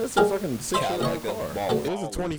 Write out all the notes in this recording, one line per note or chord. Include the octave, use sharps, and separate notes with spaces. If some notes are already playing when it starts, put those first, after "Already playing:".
G3 G#3 G4 G#4 A#4 F5
C5 D5 E5 B5 C6
A#1 D#5 C#6
F#3 A3 D4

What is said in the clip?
It's a fucking six year old car. ballin'. It was a Ballin'.